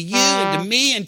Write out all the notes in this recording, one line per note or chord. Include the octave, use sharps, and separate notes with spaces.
G3